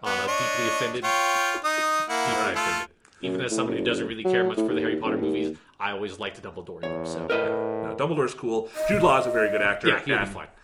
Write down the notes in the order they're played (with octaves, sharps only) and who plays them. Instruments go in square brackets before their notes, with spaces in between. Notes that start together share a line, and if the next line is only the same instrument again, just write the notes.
[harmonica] B3
D4 C#5 D#5
F4 C#5 G5
D#4 D#6
A#3 E4 F#5
A3 F4 A4
[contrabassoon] F#2
A2
F#1
F#3
A2
D#2
E1
D#2
[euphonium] E2 [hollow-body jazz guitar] C#5
[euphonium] A2 [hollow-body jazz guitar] A#4 B4 D#5
[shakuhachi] D#5